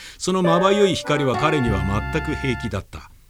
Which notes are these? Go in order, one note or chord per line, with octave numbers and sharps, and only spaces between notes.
D#4 G#4 C#5 D5
C4 D4 B4
F#4 F5 A5
C2 C#3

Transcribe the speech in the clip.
そのまばゆい光は彼には全く平気だった。